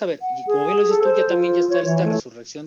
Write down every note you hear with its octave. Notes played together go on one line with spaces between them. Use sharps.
F#5
G#4
A4
C5
F4
C#5
E3
A3